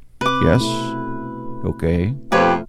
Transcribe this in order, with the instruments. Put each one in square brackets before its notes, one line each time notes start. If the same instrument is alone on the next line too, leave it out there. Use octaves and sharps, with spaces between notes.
[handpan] C3 [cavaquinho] B4 D6
[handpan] B2 A3 E4
[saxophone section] F2 B2 F3 [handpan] A3 F4 [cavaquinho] G4 B4 C#5